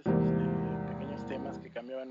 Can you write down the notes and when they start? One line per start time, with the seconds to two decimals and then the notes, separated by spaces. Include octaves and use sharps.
0.06 E2 G#2 C3 E3 G3 A#3